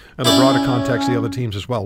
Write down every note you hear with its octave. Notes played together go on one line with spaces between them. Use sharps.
C#4 E4 G4 D5